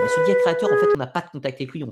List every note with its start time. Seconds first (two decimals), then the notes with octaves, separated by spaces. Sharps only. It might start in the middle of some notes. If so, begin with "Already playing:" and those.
Already playing: B4
0.63 G#4